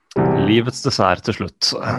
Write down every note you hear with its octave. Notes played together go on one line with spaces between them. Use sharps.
E1 E2 C3 G3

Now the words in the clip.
Livets dessert til slutt.